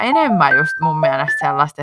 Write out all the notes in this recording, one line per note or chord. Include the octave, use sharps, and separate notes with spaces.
A5
F5
G6
A#5
E5
A6
G5